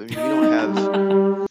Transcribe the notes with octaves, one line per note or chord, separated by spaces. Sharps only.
D#4
G3